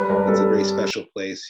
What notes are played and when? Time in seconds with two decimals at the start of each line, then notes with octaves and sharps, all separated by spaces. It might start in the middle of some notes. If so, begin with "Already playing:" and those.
Already playing: G3 B4
0.10 G2 A#4
0.27 G3 A4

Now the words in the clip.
it's a very special place.